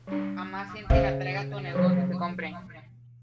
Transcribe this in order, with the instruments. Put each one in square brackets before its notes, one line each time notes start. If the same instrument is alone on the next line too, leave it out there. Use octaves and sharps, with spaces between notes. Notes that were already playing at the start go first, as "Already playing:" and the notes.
[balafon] G3 D4
[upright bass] C#3 [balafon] C5 E5 F5
[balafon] E3 F#3 C5